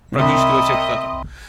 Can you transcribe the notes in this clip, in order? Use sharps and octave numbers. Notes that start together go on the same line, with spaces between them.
C2 C4 D#5 E5 A#5 B5 D#6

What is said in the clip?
Практически во всех штатах.